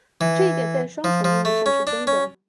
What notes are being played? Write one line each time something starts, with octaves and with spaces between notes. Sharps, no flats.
E3
F3
F3
A3
C#4
D4
C#4